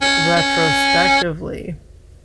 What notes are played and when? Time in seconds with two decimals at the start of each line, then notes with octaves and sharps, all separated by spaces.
0.01 C#4
0.36 C#4